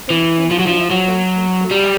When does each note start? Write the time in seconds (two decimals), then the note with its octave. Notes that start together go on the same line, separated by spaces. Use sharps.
0.10 E3
0.51 F3
0.59 F#3
0.67 F3
0.90 F#3
1.71 G3